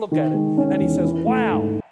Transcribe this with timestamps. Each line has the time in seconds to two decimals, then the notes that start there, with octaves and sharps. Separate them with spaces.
0.12 D#3
0.34 G#3
0.58 C#4
0.81 E2
1.04 E3
1.27 A3
1.50 G#2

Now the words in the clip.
look at it and he says, Wow,